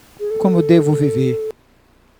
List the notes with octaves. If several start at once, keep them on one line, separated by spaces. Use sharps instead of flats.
G#4
A4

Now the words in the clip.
como eu devo viver.